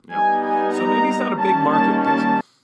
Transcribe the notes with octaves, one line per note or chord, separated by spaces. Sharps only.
G3 B3 D#4 G#5
G#5
A#5
D#3 G3 A#3 C#4 A5
A5
A5